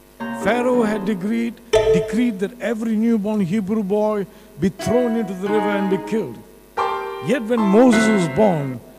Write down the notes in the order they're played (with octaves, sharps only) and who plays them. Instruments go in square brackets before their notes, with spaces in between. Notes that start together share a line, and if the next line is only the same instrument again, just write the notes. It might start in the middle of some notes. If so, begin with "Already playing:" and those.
[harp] C3 A#3 C#5 A#5 C6 G6
D#4 G4 A4 A#5
D4
E3 F#3 B3
E4 G#4 C6
[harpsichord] A4 E5
[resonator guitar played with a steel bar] E4 F#4
[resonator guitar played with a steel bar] G#3 [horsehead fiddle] D#4 G#4
[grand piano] G4 A#4 G5 A5 C6 D6
E4 A5 C6
F#3 C4 E5 F#6 B6 C7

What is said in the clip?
Pharaoh had decreed, decreed that every newborn Hebrew boy be thrown into the river and be killed. Yet when Moses was born,